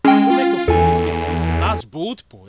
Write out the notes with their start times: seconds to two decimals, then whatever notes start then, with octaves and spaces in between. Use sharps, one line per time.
0.05 G#3 C#4 G5
0.30 F4
0.68 E2 A4 G#5